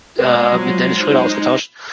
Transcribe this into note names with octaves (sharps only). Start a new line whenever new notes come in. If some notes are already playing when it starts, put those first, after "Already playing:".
G#3 B3 C4 D5
F3 F#3
D#4 F4 C5